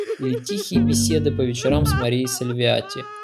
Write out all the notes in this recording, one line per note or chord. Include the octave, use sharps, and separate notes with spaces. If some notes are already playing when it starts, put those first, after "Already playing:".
G1 A#3
F1 D2 D4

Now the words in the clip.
или тихие беседы по вечерам с Марией Сальвиати,